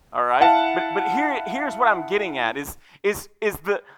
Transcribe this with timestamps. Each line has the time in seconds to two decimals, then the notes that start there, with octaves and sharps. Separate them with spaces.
0.40 E4 F5 F#5 A5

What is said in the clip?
All right. But but here here's what I'm getting at: is is is the